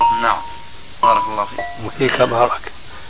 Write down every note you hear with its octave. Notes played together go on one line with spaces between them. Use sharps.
A#5
B5
F5